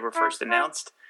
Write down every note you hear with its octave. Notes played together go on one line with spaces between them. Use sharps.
E4
F4